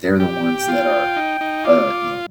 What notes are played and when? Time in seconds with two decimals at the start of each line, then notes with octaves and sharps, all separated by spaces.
0.19 G4 G5
0.68 F4
1.16 D#4
1.41 D#4
1.65 F4 D6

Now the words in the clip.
They're the ones that are uh, you know